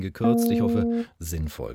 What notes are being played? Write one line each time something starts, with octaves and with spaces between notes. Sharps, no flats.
A#3